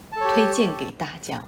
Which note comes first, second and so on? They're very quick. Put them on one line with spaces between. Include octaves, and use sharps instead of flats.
A5 A4 C#5 G4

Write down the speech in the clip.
推荐给大家。